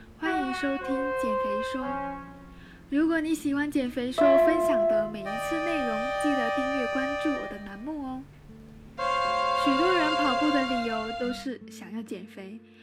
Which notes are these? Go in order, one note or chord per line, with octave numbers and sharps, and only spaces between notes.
F#4
C5
C#4
F4 E5
D5 D#5 G5
C5 C#5 F5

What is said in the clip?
欢迎收听减肥说。如果你喜欢减肥说分享的每一次内容，记得订阅关注我的栏目哦。许多人跑步的理由都是想要减肥，